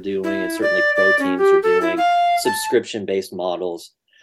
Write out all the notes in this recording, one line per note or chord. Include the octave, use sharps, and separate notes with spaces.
E4
D5
D5
C#4
G4
A4
E4
F5
A5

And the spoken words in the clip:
doing, and certainly pro teams are doing subscription based models.